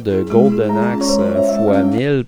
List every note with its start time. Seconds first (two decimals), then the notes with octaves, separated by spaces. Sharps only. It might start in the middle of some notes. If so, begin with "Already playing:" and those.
0.11 E4 G#4
0.30 G#3
0.50 E4 G#4
0.69 G#3 A#5
0.89 C#4 F4
1.01 C#5
1.09 G#3 C5
1.25 C#4 F4 C#5
1.35 E5
1.48 G#3 E5
1.68 C#4 F4 F5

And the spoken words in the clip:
de Golden Axe x1000 euh,